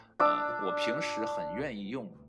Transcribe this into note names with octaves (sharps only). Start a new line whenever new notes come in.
D4 D6 E6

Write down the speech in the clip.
呃，我平时很愿意用。